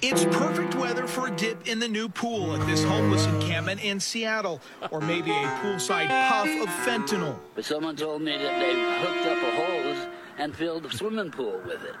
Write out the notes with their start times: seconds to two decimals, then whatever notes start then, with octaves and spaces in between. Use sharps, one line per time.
0.12 E3 F3 G3
2.32 G#2 D#3
5.00 G#2
5.16 F#3
5.29 G#4
5.43 C3
5.57 B2
5.90 G4
6.10 C4
6.44 D#4
6.66 F3
6.78 B2
6.94 C#3
7.09 D2
8.29 E4 F4 D#5 F5